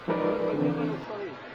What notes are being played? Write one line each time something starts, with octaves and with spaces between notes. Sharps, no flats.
F3 G#3 D#4 A#4 B4 D5
D3 E3 C4